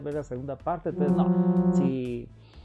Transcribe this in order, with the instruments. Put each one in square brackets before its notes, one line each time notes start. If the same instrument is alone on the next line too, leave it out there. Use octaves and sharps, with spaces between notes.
[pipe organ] F3 F#3